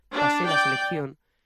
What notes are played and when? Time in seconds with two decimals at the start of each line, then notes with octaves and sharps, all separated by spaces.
0.13 D4
0.46 D5 G5